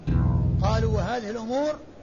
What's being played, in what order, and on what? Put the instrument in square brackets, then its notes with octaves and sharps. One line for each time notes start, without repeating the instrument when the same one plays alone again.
[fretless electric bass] F#1 B1 E2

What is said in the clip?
قالوا وهذه الأمور